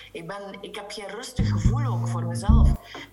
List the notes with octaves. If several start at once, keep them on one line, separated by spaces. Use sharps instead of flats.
G#1
A#2
D#1 C#2